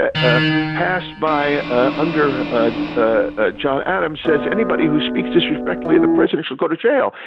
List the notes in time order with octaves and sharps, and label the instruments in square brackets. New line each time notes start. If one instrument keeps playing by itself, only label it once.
[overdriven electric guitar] D#3
[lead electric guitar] E2 D4
[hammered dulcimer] B2 D3
E3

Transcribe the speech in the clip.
uh, passed by uh, under uh, uh, uh, John Adams says anybody who speaks disrespectfully of the president shall go to jail.